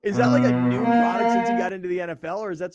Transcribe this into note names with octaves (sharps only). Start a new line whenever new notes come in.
B2
A#3
A#3